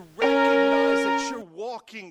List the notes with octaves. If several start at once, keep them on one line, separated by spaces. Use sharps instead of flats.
C#4 A#4